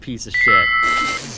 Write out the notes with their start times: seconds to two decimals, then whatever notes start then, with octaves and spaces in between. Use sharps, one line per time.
0.34 B6
0.41 C7
0.48 E6